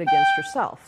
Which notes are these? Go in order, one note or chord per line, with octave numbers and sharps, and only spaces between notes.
G5